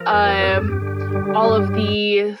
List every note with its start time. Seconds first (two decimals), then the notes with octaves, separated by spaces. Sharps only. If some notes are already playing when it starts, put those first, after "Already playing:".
Already playing: F3 A#4
0.13 F2
0.47 G2 G4
0.58 A4
0.68 G4
0.81 D3
1.15 G3
1.49 G2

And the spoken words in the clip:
um all of the